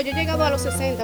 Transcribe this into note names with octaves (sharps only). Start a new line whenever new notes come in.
F2 G#5
B3
G#5
F2
F5
F3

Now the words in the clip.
yo he llegado a los 60,